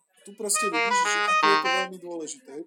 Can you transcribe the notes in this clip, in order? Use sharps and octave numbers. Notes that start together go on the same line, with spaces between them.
D#5
A#3
B4
G#3
D#5
D#3
C4